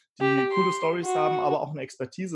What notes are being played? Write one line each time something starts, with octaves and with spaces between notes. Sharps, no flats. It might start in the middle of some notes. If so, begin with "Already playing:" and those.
G4
C6
F#4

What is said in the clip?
die coole Stories haben, aber auch eine Expertise.